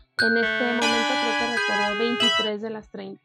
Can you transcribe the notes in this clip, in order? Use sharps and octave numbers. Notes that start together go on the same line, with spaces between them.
F#6 G6
A3
D4 G#5 B5
G#4 G6
E5 B5 F#7